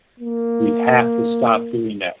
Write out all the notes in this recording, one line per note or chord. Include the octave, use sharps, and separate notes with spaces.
A#3